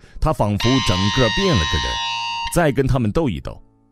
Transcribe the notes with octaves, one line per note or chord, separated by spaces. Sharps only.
A#5 C6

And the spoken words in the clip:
他仿佛整个变了个人。再跟他们斗一斗，